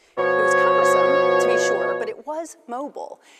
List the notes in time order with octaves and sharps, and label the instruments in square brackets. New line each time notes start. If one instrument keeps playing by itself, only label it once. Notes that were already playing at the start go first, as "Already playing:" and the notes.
[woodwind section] B2 F3 C#5